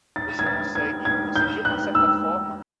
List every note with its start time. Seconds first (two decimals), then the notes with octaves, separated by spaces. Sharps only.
0.16 A6
0.39 G#6
0.46 A6
0.75 G#6
1.05 G#6
1.36 G6
1.65 F#6
1.95 E6